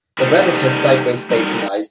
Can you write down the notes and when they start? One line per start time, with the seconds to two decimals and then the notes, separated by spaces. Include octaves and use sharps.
0.19 D#3 G3 A3 D#4
1.30 G3 D#4 A4 A#4